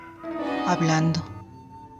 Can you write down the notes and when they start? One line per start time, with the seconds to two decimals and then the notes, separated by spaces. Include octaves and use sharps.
0.24 E4
0.31 D#4
0.39 C#4 D4 F#4 B4 D#5
0.54 D#4